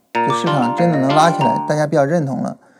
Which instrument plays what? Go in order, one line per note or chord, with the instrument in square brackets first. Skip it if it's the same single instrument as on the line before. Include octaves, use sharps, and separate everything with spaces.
[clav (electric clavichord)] A#2 [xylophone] A#5
[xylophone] D6
[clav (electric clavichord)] G3 D4 F4 [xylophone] C6
[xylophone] A#5
[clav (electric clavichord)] A#2 [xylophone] F5
[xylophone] D#5
[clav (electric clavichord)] G3 D4 F4 [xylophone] F5
[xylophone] G5
[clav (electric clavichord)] D2 [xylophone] A#5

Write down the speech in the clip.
就市场真的能拉起来，大家比较认同了，